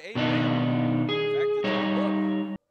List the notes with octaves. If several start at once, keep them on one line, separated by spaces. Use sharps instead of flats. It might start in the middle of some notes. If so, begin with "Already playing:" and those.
B2 D#3 D4 D#4
G#4
G3 D#4 C#5